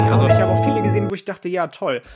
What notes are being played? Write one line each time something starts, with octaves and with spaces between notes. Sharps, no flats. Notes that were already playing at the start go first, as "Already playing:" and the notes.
Already playing: A2 G#5
A2
A2 E5
A2
C#4
A2